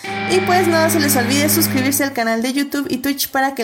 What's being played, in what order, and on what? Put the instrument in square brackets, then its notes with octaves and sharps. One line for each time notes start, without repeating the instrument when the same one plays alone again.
[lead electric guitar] G#2 G4